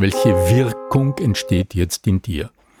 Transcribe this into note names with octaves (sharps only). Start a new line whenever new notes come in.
C4 G#4 C6